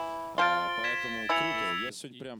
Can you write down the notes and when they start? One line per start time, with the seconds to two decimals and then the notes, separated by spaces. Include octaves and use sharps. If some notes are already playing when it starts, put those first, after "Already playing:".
Already playing: E3 E4
0.38 F3 F4 A6 D7 G7
0.84 G#6 B6 E7
1.29 E3 E4 E6 G#6 C#7 F7